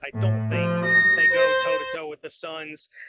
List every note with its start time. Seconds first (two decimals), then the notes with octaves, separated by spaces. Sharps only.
0.14 A2
0.51 F3
0.84 A#6
1.30 C5